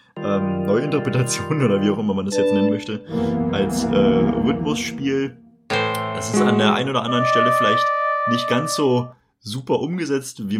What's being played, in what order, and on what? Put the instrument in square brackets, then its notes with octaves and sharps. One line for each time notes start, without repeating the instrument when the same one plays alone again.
[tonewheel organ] D#3 G3 F4
[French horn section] D4 B4 [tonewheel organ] A5
[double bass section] F#1 C2 E3 A#3 B3
[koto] A2 E3 C5
[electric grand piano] G#3 F#4
[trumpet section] D5 D#5